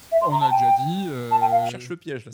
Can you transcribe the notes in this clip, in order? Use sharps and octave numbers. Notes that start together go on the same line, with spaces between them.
E5
C6
A#5
A5
G5
A5
G5
F5